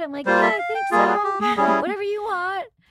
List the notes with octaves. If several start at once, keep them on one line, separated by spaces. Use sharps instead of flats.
G3 A#3 F4 C5
E5
F5
G5
G3 A#3 F4 G#4
G#4
G4
G#4
G3 C#4 E4 G#4
G#4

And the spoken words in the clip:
I'm like, yeah, I think so. Whatever you want.